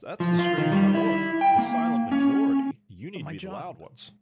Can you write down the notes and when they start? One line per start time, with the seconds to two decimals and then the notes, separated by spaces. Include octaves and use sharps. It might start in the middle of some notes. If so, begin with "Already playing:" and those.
0.20 F3
0.39 F4
0.58 D#3
0.72 G3
0.95 E4
1.41 G5
1.58 A#3
2.12 C#4